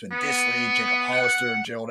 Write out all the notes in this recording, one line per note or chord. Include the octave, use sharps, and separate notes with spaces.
B3
F#5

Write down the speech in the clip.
been Dissly, Jacob Hollister, Gerald